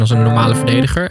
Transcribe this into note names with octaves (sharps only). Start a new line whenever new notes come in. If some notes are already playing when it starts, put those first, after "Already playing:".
D3
C4